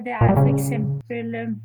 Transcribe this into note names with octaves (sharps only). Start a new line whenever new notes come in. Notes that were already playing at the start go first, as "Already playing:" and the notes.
A#2
G3
C#3